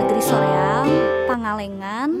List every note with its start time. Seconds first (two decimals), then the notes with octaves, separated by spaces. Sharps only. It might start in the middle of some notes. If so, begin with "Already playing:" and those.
Already playing: C3 E3 G3 C4
0.25 D3 G3 C4
0.84 C3 G3 C4 A4